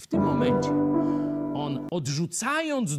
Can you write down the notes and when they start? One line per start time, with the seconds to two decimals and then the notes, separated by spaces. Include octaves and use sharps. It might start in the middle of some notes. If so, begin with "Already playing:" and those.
0.13 G1 G2 G3 E4
0.40 B3
0.67 D4
0.94 E4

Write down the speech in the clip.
w tym momencie on odrzucając